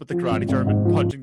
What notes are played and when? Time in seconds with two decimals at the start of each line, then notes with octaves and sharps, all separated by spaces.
0.12 F3
0.30 G#1
0.49 G#1
0.67 G#2
0.85 F3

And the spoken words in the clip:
at the karate tournament and punching